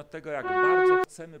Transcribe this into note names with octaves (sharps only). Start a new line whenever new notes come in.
F#4